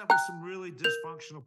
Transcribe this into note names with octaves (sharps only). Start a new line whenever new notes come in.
G5 A#5 F#6
A#4 G6 F7